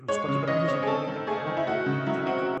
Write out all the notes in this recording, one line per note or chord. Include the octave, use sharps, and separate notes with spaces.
G#3 C#5
C#3
E3 D#5
C4 C#5
G#4
C4 A4
D#3
A3 G#4
D#3
E4
A3 F#4
C#3
F#3 E4
C4 F#4